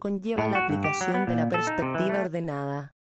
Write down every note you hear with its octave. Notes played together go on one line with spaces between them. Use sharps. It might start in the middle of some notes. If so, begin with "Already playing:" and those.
A2
F#4
G2
G4
F#3
B3
A#2
A4
D#4
C3
E3
A3